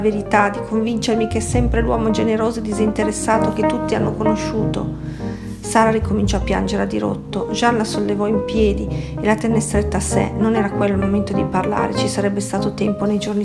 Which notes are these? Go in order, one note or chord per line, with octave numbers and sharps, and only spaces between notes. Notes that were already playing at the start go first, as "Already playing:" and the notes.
Already playing: G#2 D#3 G#3 C4 D#5
A#2 G3 A#3 D5
C5
A#4
D#2 D3 G#3 C4
F4
C2 C3 D#3
D#4
D4
G2 F3 A#3 D#4
G#2 G3 C4 F4
D4
D#4
G2 D3 G3 A#3 D#4
D#4
G2 D3 G#3
D#4
F2 C3 D#3 A#3
G#2 G3 A#3
G#4
D#2 D3 G3 A#4
D#2 D#3 A#3 C5
A#4
F2 D3 G#3 C4
G#4
D#4
G2 D3 G#3 C4
D#4
D#2 D#3 G#3 C4
D4
D2 C3 D#3
D#4
D2 D3 G3 A#3
C2 C3 G3 A#3
F4
G4
A#2 G#3 C4 G#4
D5
D#2 D3 G3 C4
D5
A#4
A#2 G#3 C4 C5
D2 D3 G#3 C4
D#5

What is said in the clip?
verità, di convincermi che è sempre l'uomo generoso e disinteressato che tutti hanno conosciuto. Sara ricominciò a piangere a dirotto. Jean la sollevò in piedi e la tenne stretta a sé. Non era quello il momento di parlare, ci sarebbe stato tempo nei giorni